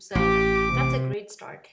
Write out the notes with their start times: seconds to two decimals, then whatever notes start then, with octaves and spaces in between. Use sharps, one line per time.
0.15 A1 G4 D6
0.72 C3